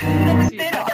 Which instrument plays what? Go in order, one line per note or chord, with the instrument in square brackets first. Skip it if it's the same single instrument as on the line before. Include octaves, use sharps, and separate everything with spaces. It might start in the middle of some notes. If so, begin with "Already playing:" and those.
Already playing: [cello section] G2 D#3 F#3 B3